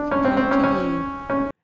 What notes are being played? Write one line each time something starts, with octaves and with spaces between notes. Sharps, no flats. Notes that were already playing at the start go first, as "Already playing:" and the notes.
Already playing: D4
C#4
C4
C4
C#4
C#4
C#4